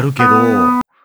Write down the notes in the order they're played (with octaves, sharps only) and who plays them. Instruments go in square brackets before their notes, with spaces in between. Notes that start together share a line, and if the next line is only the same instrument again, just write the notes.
[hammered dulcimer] B3